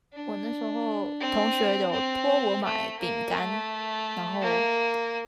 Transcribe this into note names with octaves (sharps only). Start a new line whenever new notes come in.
D4
C4
C4
A3
A#3
A3
A#3